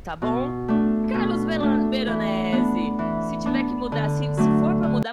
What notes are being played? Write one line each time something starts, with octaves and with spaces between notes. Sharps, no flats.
B2
A3 D4
B2
A3 D4
E3
B3 D4
E3
B3 D4
D3
F#3 A3 D4
D3